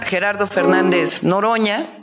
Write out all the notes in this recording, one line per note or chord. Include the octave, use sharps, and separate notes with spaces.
C#4 F4 G#4